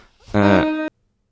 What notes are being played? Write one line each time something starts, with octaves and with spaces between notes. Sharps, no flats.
D#4